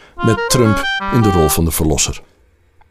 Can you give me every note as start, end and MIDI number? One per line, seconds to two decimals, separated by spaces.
0.19 0.35 65
0.37 0.46 70
0.49 0.60 72
0.64 0.79 61
0.83 0.98 79
1.01 1.19 55
1.21 1.56 67